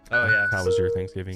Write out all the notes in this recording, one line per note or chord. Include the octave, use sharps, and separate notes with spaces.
F#6
F#6
A#4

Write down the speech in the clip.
Oh, yeah. How was your Thanksgiving?